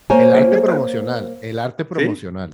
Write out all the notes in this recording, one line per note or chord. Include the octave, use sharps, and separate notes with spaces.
A#3 C5 C#5 G#5